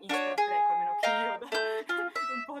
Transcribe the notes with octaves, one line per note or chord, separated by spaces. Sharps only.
D4 F#4 A#4 C#5
G#4
D#5 F5 G5 A#5
A3 G6
F4
E5